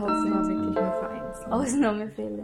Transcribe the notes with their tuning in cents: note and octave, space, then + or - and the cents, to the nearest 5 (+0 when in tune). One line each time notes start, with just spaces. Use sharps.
A3 +0 D#4 +0 E6 +30
A4 +0 C5 +0 E5 +20